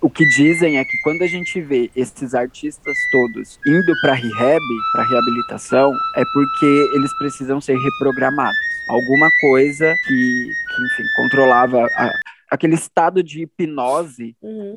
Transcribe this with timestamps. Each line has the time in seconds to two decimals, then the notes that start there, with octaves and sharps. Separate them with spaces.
0.20 B6
0.43 C7
0.67 C#7
0.88 C7
1.06 C#7
1.23 C7
1.40 C7
2.86 C7
2.95 B6
3.63 G#6
3.91 F#6
3.98 G6
4.32 D#6
4.54 D6
4.77 E6
5.70 F6
5.92 E6
6.15 E6
7.75 D#6
8.09 G#6
8.44 A6
8.61 A#6
8.77 A#6
8.95 A#6
9.13 B6
9.39 C#7
9.46 C7
9.81 B6
10.04 A6
10.14 A#6
10.49 A#6
10.66 F#6
10.84 A6
11.01 A6
11.86 A#6
11.97 G#6
12.04 A6